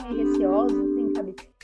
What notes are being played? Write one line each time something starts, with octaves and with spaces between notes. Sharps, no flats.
B3 C4 D4 G4 A4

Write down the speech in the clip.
meio receosos, assim, sabe?